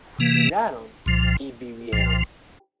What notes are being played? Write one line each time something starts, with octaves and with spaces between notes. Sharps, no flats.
C3 E3 A#3
C2 A#2 F3
C2 A#2 F3